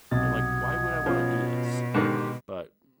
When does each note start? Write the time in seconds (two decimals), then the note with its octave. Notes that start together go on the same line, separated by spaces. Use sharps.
0.11 B1 C3 F#5 D#6 G#6 A6
1.06 B2 F3 C#4 F4
1.94 G#2 D3 D#3 G4 C6 D6